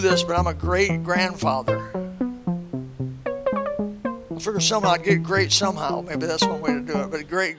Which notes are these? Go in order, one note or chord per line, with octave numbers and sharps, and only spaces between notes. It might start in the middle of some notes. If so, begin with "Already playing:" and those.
Already playing: G2
F3 C5
E2
E2
E3
G3
A2
A2 C5
F#3
B3
F3
C3
C3
B3 C#5
C5
G#3 C#5
D5
G#3
A#3 C5
E3
E3
E3 B4
E3
G#2
G#3
F3
C3
G3 A#4
B3
G3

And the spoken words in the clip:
this, but I'm a great grandfather. I figure somehow I'd get great somehow. Maybe that's one way to do it, but a great